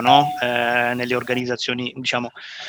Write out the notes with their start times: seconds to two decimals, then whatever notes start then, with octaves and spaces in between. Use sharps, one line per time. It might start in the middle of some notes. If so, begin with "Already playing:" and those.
0.07 F#5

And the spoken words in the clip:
no? Eh, nelle organizzazioni diciamo,